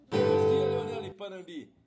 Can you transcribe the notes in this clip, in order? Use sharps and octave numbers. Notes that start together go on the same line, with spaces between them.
G2 D3 G4 A4 B4